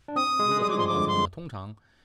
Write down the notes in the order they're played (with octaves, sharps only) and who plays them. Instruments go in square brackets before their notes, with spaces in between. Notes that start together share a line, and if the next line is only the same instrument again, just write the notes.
[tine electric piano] D4
[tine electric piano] C4 [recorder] D#6
[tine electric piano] G#3
G#3
[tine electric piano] G3 [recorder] D#6
[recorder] D6
[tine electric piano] F3 [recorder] C6
[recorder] D6
[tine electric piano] D3
[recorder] C6